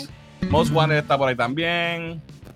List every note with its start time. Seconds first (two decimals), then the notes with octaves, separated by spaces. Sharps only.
0.42 F#3
0.50 F#2
0.58 A#3
0.65 D3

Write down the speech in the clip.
Hey. Most Wanted está por ahí también.